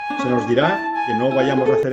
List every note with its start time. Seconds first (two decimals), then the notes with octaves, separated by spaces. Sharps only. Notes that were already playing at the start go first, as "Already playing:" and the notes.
Already playing: G#5
0.10 D4
0.19 C#4
0.28 D4
0.62 E4 A5
0.97 G#5
1.31 E4 G#5
1.40 F4
1.49 F#4
1.57 G#4
1.66 A4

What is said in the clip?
se nos dirá que no vayamos a hacer